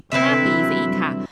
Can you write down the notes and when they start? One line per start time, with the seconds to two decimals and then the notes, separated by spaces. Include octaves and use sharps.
0.12 C3 C4 E4 B4 E5
0.28 D3
0.42 E3
0.57 F#3
0.72 G3
0.88 G3
1.03 F#3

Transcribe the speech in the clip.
15 ปีซะอีกค่ะ